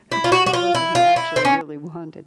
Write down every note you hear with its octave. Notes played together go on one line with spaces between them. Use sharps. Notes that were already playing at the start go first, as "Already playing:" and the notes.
E4
F4
F#4
F#4
F4
E4
F4
E4
C4
C#4